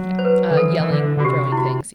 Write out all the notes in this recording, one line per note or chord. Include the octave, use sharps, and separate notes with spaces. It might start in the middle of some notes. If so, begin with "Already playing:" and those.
Already playing: F#3
C5
B4
D3 B4
E3 A4
E3
D3
D3
F#4
C3 G4
E4
F#4